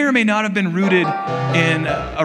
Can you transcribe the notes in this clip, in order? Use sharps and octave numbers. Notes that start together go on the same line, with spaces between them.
A3 A#4 D5
G4 F5
C3 E3
D4 E5
B1 E5 F5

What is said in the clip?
or may not have been rooted in a